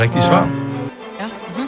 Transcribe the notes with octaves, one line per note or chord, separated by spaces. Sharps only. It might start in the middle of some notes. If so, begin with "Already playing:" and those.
Already playing: A#2
F3
C#3